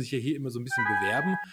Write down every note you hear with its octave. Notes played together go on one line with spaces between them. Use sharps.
G5
B5
G#5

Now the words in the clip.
sich ja hier immer so ein bisschen bewerben.